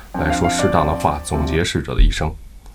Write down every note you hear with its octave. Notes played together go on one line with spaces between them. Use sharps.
F2 D3 F3
F5
F5
D5
C3 F3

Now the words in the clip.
来说适当的话，总结逝者的一生。